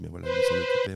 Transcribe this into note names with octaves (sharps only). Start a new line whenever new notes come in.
B4 C5